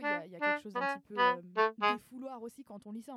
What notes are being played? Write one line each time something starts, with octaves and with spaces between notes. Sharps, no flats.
D4
D4
B3
C#4
B3
A3
G#3